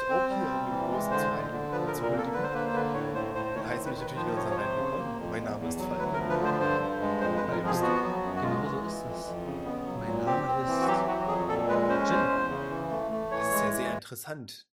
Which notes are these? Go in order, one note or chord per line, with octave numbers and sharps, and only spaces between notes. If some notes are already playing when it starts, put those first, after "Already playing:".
Already playing: C5
C4
G3
C3
E3
G#3
D3 C5
D3
D3
F3 B4
A#4
A#2
A#4
A#3 A4
D3 B4
C5
A#3 B4
C5
D3 B4
A2 C#5
A2 C5
A2 C5
C5
D#3 C#5
C5
D#3
B4
D#3
B4
F3 C5
C3 C#5
C#5
C3 C5
C#3
A#3
F2
E2
E2
F#3
D2 B4
A#4
F3
B4
D3 C5
G2 C5
G2
G#3
F2 C5
B4
F2
A#4
F3 G#4
B3 F#4
F#3
F#2
F#4
G#3 F4
E3
E3
F2
F2
C#3
B3
F#3
A#2
C4 G4
C4
E3
F#4
F#3 G4
F#3 F#4
F2 G#4
A#2 A4
G#3 B4
C#4 C5
E2 C5
E2
C#3
E3
A3
A3
E3 C#5
G#3
E3